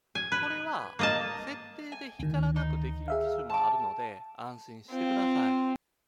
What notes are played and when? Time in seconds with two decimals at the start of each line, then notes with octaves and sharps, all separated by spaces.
0.15 G#5
0.32 B4
0.99 A#3 D#5 A5
1.92 G#5
2.19 D2 D#3
2.56 D#4
3.08 G#4 E5 F5
3.50 A5 D6
4.90 C4 F4